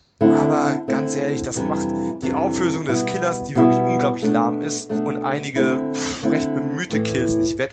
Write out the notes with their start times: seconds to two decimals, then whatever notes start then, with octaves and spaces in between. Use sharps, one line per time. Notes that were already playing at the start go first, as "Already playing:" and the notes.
0.21 D3 A3 C4 E4
0.88 D3 A3 C4 E4
1.55 F2 C3 E3 G3 D4
2.22 F2 C3 E3 G3 D4
2.89 B2 G3 B3 E4
3.55 B2 G3 B3 E4
4.22 B2 A3 D4
4.89 B2 A3 D4
5.56 D3 A3 C4 E4
6.23 D3 A3 C4 E4
6.89 A2 E3 A3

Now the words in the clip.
Aber ganz ehrlich, das macht die Auflösung des Killers, die wirklich unglaublich lahm ist, und einige pff, recht bemühte Kills nicht wett.